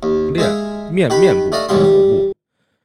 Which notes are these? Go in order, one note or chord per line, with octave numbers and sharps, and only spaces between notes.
D#2
G#3 G#4 E5 F5
D#3 G4 B4 G5 B5
A3 D4 D5 D#5 F5
B1 E2 G#2 C#3 G3 C6
G3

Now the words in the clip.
脸面面部和头部